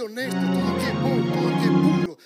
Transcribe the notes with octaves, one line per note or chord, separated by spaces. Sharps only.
C3 F#3 C#4 F#5 A#5
F2 D#3 G#3 C4 F4 A#5 C#6
C#3 F3 A#3
F2 D#3 F#3 C#4 F4 G#5 C6